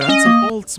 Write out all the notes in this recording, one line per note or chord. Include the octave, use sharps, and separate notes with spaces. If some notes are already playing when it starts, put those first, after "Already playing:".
F5
C#4 D#5
A#3